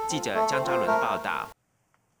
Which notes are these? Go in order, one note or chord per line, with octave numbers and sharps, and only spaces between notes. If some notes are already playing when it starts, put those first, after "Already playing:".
Already playing: A4
C4 F4
A3 A4
C5
C4 F4
C5
A3 A#4